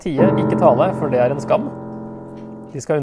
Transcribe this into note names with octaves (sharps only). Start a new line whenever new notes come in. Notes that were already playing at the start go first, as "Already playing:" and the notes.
F1 A2 D#3 G#3 A4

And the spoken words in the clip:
tie, ikke tale, for det er en skam. De skal